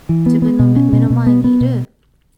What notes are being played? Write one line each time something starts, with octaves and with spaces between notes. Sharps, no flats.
E3
B3
B3
B2
C#4
B2
B2
B3
B3
B2